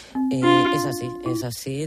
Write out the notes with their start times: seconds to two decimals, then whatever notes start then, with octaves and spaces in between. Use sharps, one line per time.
0.15 C4
0.43 D4 F4
1.26 E4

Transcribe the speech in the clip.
Eh, es así, es así.